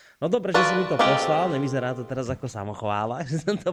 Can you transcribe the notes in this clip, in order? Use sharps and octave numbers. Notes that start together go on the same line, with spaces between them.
F4 F#4 B4 D5 A5
G#3 C4 F4 G4 A4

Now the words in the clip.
No dobre, že si mi to poslal, nevyzerá to teraz ako samochvála, že som to